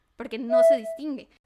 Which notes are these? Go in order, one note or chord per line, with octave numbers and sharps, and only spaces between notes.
E5